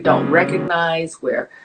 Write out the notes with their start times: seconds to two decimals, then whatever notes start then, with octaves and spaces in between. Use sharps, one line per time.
0.05 C#3 F#3 B3 D#4
0.44 D#3 F#3 A#3 C#4